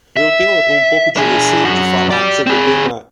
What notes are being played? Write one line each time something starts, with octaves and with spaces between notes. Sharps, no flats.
E5
D4 G#4
F#2 F#4
G4 D5
C4 G#4